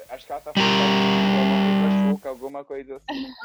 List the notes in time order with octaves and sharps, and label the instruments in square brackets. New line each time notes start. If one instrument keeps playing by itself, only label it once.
[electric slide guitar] G3 G4 A#4